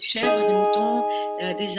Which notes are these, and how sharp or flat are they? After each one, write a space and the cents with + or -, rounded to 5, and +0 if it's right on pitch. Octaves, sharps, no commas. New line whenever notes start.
D#4 +0 G#4 +0